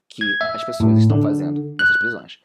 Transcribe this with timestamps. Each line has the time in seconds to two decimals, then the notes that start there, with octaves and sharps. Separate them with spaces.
0.21 G#6
0.41 E5
0.80 A2
1.10 D3
1.79 F#6